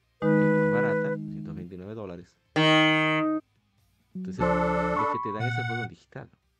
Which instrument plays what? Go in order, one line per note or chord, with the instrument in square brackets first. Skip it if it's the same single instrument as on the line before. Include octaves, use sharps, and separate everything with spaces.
[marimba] D#3 G#3 D#4 [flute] B4
[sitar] D#3
[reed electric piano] F#3
[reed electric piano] C#2 F3 C5 [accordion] D4 A4
[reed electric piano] B5 C#6
[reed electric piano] A#2 [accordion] F#5